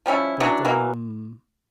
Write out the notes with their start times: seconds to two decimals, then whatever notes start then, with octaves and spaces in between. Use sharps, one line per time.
0.06 F3 G3 C#4 E4
0.40 E3 F#3 C#4 D4
0.65 E3 F#3 A#3